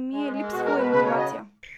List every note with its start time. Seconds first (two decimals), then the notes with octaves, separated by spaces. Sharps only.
0.13 G#3
0.32 G#3
0.52 B2 F#4
0.66 A#4
0.72 B2
0.78 B4
0.91 C#3 B4
1.05 C#5
1.11 F#3
1.18 D#5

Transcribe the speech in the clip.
ми е липсвала и мотивация.